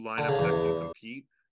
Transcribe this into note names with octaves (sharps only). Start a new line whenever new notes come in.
D3
C#3
E2